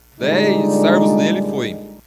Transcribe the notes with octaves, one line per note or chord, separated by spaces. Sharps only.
A#2 D3 G3 G#3 D#4 D5